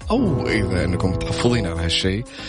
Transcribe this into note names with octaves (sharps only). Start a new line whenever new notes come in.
A1 E2 B2
E3